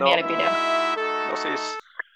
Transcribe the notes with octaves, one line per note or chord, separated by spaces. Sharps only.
G#3 D#4 E4 F#4 E5
A3 D#4 F#4 A4
A4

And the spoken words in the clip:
no, mielipide on? No siis